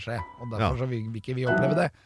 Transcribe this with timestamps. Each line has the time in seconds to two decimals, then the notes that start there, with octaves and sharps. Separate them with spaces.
0.19 B5
1.47 D#1 B1 E3 B3 E5 F#6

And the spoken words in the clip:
skje. Og derfor så vil, vil ikke vi oppleve det.